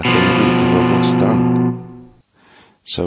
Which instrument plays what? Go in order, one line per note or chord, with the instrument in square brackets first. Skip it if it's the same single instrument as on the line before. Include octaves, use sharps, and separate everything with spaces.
[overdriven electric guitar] B2 F3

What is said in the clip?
at den er utenfor vår stand, så